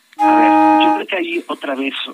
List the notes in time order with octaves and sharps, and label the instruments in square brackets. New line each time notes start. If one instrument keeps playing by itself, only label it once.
[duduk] D#4 [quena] G#5